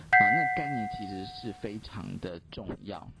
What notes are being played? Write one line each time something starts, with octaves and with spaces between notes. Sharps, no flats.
F#5 G6 B6 C7